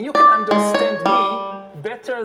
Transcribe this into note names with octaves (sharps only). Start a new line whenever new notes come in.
D5
G#3
C#5
G3